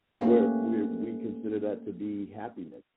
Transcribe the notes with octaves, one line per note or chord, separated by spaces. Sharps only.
A3 A#3 C#4 G4 B4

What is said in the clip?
where we we consider that to be happiness.